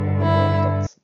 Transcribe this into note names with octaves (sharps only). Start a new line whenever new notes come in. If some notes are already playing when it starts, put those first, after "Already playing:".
Already playing: G2 D3
E4